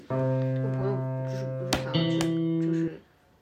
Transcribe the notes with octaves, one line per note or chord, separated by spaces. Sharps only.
C3
E3